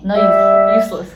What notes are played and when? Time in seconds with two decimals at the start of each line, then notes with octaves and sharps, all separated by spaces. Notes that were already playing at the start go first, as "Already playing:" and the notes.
0.15 G3 E5